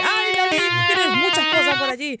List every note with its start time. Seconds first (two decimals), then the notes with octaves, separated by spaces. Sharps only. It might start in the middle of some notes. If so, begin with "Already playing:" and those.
Already playing: F#4
0.52 D#4
0.58 F4
0.95 F#4
1.14 F4
1.33 D#4
1.52 F4
1.71 F#4